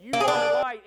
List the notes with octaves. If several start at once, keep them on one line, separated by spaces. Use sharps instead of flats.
A#3
G#4
D4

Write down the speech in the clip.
You are light.